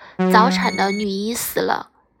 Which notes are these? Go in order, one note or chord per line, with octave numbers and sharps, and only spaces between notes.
F#3
C#7